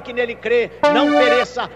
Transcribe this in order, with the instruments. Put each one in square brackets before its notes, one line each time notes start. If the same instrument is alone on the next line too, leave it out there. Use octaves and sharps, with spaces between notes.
[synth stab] D4 [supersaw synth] D5 F#5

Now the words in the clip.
que nele crê não pereça,